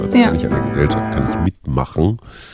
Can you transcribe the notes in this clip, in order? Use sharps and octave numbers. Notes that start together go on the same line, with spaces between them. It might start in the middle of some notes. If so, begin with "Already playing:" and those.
Already playing: G3 B3
B3
A1
A2
A2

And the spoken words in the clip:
Also Ja. kann ich an der Gesellschaft, kann ich mitmachen,